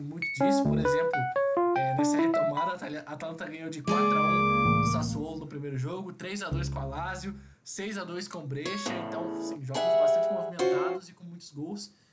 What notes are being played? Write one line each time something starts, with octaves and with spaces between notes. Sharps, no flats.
C#7
C#4
D2
B4
F#5
C#5
F4
G5
D4
E4
E5
B5
C#2 G#3 A#3 G#4 D5 D6
A1
C#2
C#5
E2 A2 C#3
G3 G#4 E5 F#5
C#4 F4 F#4 C5